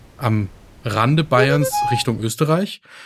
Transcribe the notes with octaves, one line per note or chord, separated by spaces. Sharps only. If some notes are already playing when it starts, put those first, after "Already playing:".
G#4
B4
C5
G#5